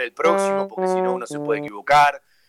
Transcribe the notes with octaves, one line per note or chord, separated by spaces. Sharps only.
G3
F#3
D3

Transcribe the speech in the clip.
el próximo, porque si no uno se puede equivocar.